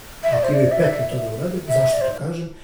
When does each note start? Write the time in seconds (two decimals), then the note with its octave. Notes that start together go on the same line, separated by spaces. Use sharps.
0.24 E5
0.33 D5
0.43 C5
0.54 D5
0.72 E5
1.69 E5
1.93 D5
2.01 C5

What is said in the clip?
Ako imaju petlje to da urade, zašto to kažem?